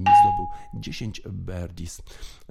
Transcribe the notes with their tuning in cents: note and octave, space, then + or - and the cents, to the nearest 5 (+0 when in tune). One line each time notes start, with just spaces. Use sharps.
G#5 -10